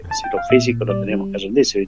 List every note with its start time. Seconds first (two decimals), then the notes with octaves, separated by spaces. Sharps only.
0.11 A5
0.24 G5
0.37 F5
0.50 A#2 E5
0.70 A#2
0.90 G3 D5
1.10 G3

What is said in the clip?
Si lo físico lo teníamos que rendirse.